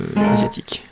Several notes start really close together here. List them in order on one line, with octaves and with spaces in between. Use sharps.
G#3 A4 A#4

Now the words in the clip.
asiatique.